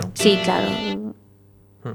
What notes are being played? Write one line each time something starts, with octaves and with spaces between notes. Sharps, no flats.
A#2 F3 F#3 D4 G4 E5 B6 E7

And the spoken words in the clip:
Algo, ¿no? Sí, claro. Mm.